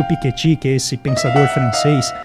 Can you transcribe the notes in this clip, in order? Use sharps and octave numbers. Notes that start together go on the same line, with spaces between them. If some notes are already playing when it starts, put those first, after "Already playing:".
Already playing: F5 G5
D#5
E5
F5
E5 F#5
D#5 F5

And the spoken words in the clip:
o Piketty, que é esse pensador francês